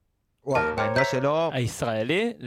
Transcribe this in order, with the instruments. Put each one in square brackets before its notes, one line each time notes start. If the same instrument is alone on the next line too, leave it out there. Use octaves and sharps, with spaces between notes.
[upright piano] D#2 A#3 [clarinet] A#4 [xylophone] A5
[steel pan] A#4 A#5 [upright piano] C5 D6 F6 [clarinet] C#5 [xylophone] G5
[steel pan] E5 A#5 E6 [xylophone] G6 B6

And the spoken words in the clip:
וואלה. בעמדה שלו, הישראלי כן.